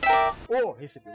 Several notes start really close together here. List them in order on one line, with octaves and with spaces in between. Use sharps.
E5 G5 A#4 D5